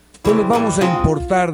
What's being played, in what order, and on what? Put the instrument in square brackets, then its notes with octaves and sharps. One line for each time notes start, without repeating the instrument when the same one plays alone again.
[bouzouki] C#3 E3 G3 C4 [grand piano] E4
[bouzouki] A2 E3 G3
[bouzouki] G#3 C4 D#4 [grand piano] F4
[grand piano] F4